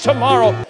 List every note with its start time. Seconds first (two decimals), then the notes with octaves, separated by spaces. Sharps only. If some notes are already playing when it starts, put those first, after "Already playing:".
0.04 A2 F4
0.30 F#4
0.43 A2